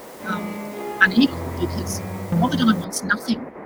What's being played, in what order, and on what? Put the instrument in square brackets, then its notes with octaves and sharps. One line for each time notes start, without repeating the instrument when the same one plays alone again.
[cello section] G#3 D4
F4 G#4
F2 C3 E3
G2 F#3
[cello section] F#2 [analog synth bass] F3